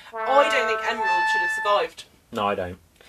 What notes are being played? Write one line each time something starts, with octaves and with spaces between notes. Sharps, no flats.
A3
A5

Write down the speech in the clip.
I don't think Emerald should have survived No, I don't.